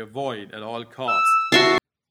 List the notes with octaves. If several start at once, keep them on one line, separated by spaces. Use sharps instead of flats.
E6
F#4 E5 A5 C7